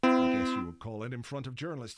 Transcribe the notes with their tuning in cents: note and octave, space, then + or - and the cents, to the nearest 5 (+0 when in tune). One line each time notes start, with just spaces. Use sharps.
C4 -30 E4 +35